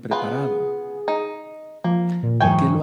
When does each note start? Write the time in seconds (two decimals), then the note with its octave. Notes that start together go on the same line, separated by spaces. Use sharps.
0.11 B3 F4 G#4 B4
1.08 D#4
1.84 F3 A#3
2.23 A#2
2.40 G#2 E3 F#3 G5 G#5 C#6